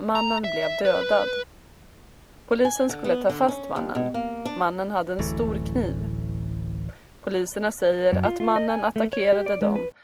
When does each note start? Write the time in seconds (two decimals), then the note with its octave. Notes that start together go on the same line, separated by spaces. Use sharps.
0.15 A#5
0.44 E5
0.85 B4
2.65 G#5
2.89 D3
3.04 B3
3.29 D3
3.48 C#4
3.76 D#2
3.95 B2
4.14 A#3
4.45 D4
5.19 D1 A1 E3 A3
8.12 F#2
8.25 F4
8.40 F4
8.56 D#5
8.69 G#5
8.96 A3
9.13 C#5
9.33 G4
9.46 D5
9.62 G#3
9.76 B4